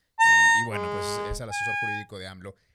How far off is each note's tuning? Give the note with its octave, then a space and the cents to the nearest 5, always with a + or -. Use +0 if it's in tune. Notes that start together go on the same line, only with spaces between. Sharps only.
A#5 -25
G#3 -15
G#5 -30